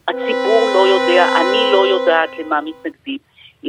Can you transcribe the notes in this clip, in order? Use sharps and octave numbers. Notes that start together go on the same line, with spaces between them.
C4 B4